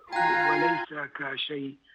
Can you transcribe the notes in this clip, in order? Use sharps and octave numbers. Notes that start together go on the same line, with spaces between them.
F4 G5 G#5 A#5 F#6